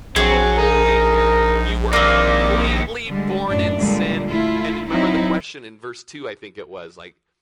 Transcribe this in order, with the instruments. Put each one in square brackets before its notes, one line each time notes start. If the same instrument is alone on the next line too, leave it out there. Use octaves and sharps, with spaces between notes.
[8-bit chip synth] A#1 [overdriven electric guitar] F#3 [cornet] C4 [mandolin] G#4
[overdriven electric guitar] D#4 [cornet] A#4
[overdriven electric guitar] D#2 D#4 [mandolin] A#3 C4 [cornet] D5
[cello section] D3 G3 G#3
F#2 A2 D4
A#2 D3 G3 G#3
A3 E4 F4
F#3 C4 D#4 E4